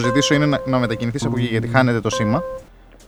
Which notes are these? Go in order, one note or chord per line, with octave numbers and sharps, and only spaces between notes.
C5
A#2
C5